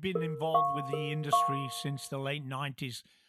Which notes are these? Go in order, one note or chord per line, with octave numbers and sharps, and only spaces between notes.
A#4
F5 C#6
A#4
F5 C#6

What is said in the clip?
been involved with the industry since the late 90s,